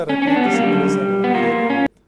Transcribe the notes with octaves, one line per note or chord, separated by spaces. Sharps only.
C#4
C#4
D4
B3
G3
A#3
F#2 D3 G3
B3
A#2 A#3
C#4